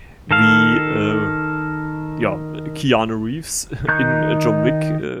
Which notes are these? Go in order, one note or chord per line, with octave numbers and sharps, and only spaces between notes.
D#3 A4 F5
D#3 D#4 C#6 F#6 G6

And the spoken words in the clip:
wie äh, ja, Keanu Reeves in John Wick